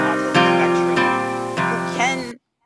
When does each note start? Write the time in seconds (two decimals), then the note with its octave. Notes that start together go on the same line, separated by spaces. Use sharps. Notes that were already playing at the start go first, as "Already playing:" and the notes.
Already playing: C3 D#3 G3 C4 D#4
0.34 F2 C3 G3 C4 F4
0.96 A#2 G3 C4
1.57 F2 C3 G3